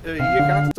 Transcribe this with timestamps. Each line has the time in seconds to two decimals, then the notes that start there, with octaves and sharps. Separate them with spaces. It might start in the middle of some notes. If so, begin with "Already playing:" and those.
0.19 C3 F5
0.39 D3